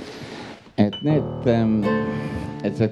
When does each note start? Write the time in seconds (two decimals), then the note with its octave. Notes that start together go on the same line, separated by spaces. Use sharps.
0.93 F#7
1.09 D#1
1.83 D3 A3 C5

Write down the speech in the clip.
et need, et see,